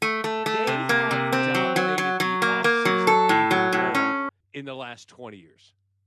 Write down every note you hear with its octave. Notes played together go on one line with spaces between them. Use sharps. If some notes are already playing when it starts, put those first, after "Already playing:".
A3
A3
A3
C3
A#3
C3
C4
F#3
F#3
F#3
F#3
A#3
A#3
F#3
A4
A2
F#3
A2
C#4